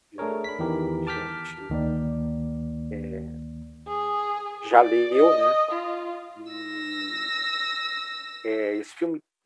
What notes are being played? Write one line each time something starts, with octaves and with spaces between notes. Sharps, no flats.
A3 D4 G#4 A#4 C#5
B5 B6
E2 D#3 E3 G4 A#4
A5 D6 F6 G6 B6
D2 D#3 A#3 D5
G#4
D5
D#5
F4
E6 A#6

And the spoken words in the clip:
de gente é, já leu, né? E é, esse filme